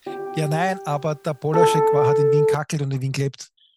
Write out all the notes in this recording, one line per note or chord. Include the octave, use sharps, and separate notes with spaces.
G4
A4